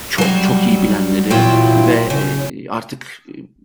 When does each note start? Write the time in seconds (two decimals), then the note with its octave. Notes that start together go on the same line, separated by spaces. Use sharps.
0.18 F#3 G3
1.30 E2 A#2 F#3 E4 F4 G5
2.10 C#3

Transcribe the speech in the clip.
Çok çok iyi bilenleri ve e, artık